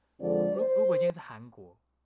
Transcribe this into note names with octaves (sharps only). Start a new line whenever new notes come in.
F2 D3 F3 G#3 D5
C5